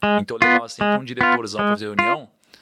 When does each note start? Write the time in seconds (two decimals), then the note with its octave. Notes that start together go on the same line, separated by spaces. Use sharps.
0.03 G#3
0.42 B3 F4
0.81 G#3
1.21 B3 F4
1.59 G#3
1.99 F4